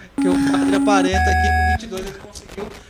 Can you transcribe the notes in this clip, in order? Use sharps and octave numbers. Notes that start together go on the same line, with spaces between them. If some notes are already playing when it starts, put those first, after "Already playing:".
C#4
D#2 F#5 G#6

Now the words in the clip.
que o padre aparenta aqui. Com 22 ele conseguiu